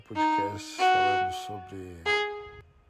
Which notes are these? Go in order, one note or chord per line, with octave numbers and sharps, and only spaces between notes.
D#4
F#4
G#4